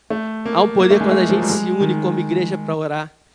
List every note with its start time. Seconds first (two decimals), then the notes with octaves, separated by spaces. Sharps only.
0.10 A3
0.45 A#3
0.80 A#3
0.91 A3
1.01 G#3
1.11 A3
1.29 F3
1.36 F#3
1.42 G3
1.50 G#3
1.80 D#3